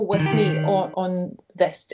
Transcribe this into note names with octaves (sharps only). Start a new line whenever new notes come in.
E3
D#3
G4
D#3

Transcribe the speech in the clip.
with me on on this.